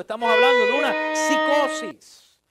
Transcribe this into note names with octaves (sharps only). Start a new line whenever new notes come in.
B4
D#4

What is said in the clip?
Estamos hablando de una psicosis.